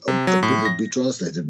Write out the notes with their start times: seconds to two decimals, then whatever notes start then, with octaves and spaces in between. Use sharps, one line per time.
0.08 C3
0.27 F#3
0.43 A2
0.65 A#6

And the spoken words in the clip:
a, a, book would be translated.